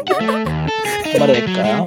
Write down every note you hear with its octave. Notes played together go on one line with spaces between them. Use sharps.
F#5
A3
D#2
A4
G#4
D#4
A3
A3
F#3
G#3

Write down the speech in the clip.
mereka